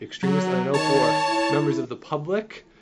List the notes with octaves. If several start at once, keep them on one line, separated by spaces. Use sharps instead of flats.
F#3
D#3 C#5 A5
E4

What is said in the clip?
extremist. And I know for members of the public